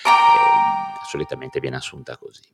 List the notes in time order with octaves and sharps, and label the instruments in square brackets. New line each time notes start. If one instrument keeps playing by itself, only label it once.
[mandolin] G5 A#5 D6